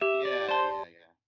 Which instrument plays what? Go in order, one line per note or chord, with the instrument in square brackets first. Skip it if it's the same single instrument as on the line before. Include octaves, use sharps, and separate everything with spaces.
[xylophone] G4 [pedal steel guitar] E5
[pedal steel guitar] D5
[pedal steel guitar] C5 [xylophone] D5 A5 C6